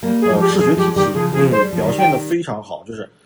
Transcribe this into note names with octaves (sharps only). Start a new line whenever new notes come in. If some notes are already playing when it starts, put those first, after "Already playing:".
G3 A#3
G#4
A#3
F3 G#3
G4
G3
F3 G#3 G#4
F3 G#3 G4
D#3 G3 G4
C#3 F3 G#4
C#3 F3 G#4
G#3 C5
G3
F3
D#3 G3
G5